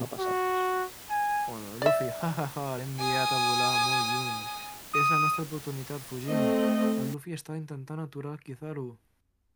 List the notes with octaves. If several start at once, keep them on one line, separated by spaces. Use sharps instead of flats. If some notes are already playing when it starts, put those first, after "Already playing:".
F#4
G#5
D5 E5
G#5 D#6
D#6
A3 C4 D#5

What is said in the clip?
No passa res. Bueno, Luffy, ha, ha, ha, l'he enviat a volar molt lluny. És la nostra oportunitat, fugim. El Luffy està intentant aturar el Kizaru.